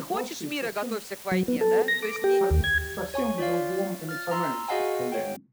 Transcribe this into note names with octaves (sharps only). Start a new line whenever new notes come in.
F#3
B3
A4
A#6
D6
G4
D#2
G#6
C#5 G#5 C#6
F4 D5 F5
F6 A6
A#5 C6 E6
F#4 G#4 D#5 F5 F#5 G#5
C#5 G5